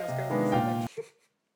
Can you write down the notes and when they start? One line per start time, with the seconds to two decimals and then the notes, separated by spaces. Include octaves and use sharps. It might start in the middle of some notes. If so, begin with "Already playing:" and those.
Already playing: D#5 F5
0.08 C3
0.30 D#3 G#3 B3 D4
0.52 A#2 F5 G5